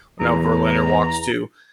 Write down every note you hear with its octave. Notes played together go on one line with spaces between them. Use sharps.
E2 A#5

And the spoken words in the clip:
Well, now Verlander walks too.